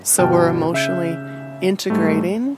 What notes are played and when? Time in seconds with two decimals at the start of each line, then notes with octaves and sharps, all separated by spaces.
0.18 G1 B2 G5 A5 F6
0.72 C#3 E5 G6
1.90 G#2 G3 A3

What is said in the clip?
so we're emotionally integrating.